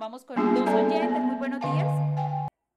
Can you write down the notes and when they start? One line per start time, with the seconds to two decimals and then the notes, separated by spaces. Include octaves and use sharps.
0.36 G3 A#3 B3 D4 F4 G#4
0.66 C4 A4 D5 E5 G#5 A#5
1.02 A#3 B3
1.61 D3 D#5 F5 G#5 A5
2.17 G5 G#5